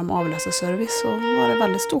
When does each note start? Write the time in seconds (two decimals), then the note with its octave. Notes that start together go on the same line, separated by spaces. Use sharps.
0.17 C5
0.85 A#4
1.20 A#4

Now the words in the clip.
om avlösarservice så var det väldigt stor